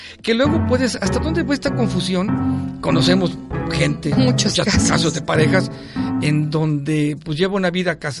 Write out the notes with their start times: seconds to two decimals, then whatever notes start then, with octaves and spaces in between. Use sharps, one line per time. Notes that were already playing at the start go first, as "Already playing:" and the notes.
0.44 F#2 D#3 F#3 A3
1.06 D#2 C#3 F#3
1.67 C#2 C3 F#3
2.28 F#2 C#3 F#3 C4
2.89 C2 C3 F#3 C4
3.50 C#2 C#3 E3
4.12 C3 D#3 G#3
4.73 A2 E3 A3 C#4
5.35 C3 D#3 A3 C#4
5.96 A2 F#3 C4